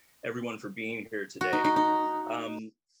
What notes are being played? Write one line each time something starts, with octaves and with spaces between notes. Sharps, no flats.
F#4
D#4
D#4
D#4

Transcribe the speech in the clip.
everyone for being here today. Um,